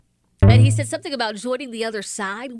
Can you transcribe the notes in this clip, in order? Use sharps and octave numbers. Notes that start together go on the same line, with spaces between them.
G2
A2